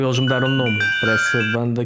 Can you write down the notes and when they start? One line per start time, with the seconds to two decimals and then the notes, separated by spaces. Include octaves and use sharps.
0.15 F#7
0.28 F#6
0.46 F7
0.66 D7
0.80 G6
0.92 F#7
1.05 F6
1.26 G#6
1.40 E7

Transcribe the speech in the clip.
eles mudaram de nome para essa banda